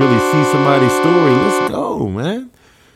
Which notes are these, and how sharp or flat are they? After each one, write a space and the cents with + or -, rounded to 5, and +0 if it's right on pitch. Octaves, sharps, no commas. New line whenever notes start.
D4 -5 F#4 +0 C5 +0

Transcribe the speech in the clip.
really see somebody's story, let's go, man.